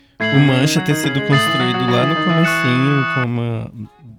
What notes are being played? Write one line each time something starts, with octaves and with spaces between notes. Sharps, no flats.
A2 A3 G#6 C7 F#7
C3 C4
C#3 C#4
D#3 D#4
F#3 F#4
D#3 D#4
C#3 C#4
G#3
A2 A3 D#6 A6 C7 F#7
E3 E4
F#3 F#4
F#3 F#4
F#3 F#4
E3 E4
D#3 D#4
E3 E4
C#6 F#6 C#7 E7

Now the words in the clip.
o Mancha ter sido construído lá no comecinho com